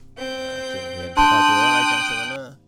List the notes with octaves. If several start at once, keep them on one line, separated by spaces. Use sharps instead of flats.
C4 G6
D4 G5 A5 C6 D#6 F#6